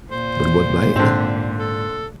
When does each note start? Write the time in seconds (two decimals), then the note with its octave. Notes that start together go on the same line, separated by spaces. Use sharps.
0.11 A#2 C5
0.96 G#2 D3 C4
1.59 A4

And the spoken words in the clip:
berbuat baiklah.